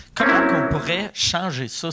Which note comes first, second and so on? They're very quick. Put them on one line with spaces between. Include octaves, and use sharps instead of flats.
C4 C#4 A#3 E4 F#3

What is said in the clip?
comment qu'on pourrait changer ça?